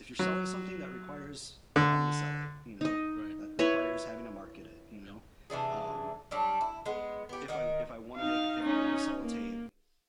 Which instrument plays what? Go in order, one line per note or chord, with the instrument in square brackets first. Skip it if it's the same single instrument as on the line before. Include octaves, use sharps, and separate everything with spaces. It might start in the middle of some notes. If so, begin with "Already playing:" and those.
[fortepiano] F#3
D3
[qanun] D#4 D#5
E4 B4 C#5
[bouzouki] C3 E3 D4 G#4
F#3 G3 D4
E4
G#3 B3
B3 G4
D#3 D#4 A#4 F#5
[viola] D#4 F5
C#4 D#4
A#3